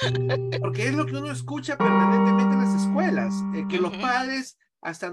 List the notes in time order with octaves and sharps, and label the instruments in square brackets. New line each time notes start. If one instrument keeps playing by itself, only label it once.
[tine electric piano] B2 G4
[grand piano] G3 A#4 C#6